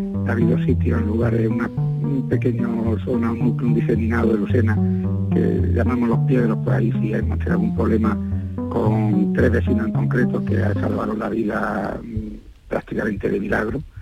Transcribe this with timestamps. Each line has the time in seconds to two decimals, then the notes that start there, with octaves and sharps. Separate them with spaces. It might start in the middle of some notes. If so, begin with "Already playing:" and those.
Already playing: G3
0.14 G2
0.41 E3
0.69 F2
0.96 A#3
1.23 A#2
1.51 B3
1.77 D3
2.04 A#3
2.32 A#2
2.59 G3
2.87 F#2
3.13 A#3
3.40 D3
3.68 D#3
3.96 F2
4.22 G#3
4.50 G2
4.77 F#3
5.04 G2
5.32 F3
5.59 F2
5.86 A#3
6.13 D3
6.40 A3
6.67 C3
6.95 G#3
7.22 E2
7.50 F3
7.77 F2
8.04 G3
8.32 F#2
8.58 B3
8.86 A#2
9.13 F#3
9.40 F2
9.67 G#3
9.95 C#3
10.22 G3
10.48 G2
10.76 C4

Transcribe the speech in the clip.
ha habido sitios, en lugares, una, un pequeño zona, un núcleo diseminado de Lucena, que llamamos los piedros, pues ahí sí hemos tenido algún problema con tres vecinos en concreto que salvaron la vida mm, prácticamente de milagro.